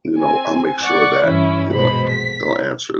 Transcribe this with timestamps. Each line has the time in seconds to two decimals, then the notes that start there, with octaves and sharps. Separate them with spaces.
0.18 C4 G#5
0.82 D5 F#5 C#6
1.25 G2 E3 C#4 E4
1.73 A#1 B2 G#3 C5 B5
2.09 B6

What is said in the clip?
you know I'll make sure that he'll he'll answer